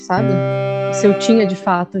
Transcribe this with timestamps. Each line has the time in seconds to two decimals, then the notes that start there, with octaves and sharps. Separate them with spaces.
0.17 C3 G3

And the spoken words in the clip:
sabe? Se eu tinha de fato